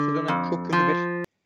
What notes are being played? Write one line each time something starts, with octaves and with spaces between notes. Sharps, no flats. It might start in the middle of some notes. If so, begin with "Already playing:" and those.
Already playing: D3
F2
F3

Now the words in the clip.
Sezona çok kötü bir